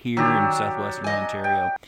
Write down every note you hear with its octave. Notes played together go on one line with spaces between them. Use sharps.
D#3 F#3 D4 G4
D#5 G#5
G5